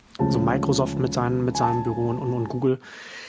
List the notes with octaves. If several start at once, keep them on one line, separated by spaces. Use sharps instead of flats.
D2 C#3 F3 G#3 C#4 A5
G#5
A5